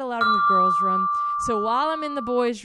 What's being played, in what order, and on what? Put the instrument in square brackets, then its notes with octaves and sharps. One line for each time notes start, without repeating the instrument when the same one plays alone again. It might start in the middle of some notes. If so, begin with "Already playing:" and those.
[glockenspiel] D6 F6